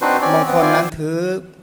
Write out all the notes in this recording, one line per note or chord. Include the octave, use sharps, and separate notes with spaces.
C4 D4 D#4 F#4 B4 C5
C4 C#4 D5 G#5
B3 C4
E4 F4 C5 D5 G#5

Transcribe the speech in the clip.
มงคลนั้นถือ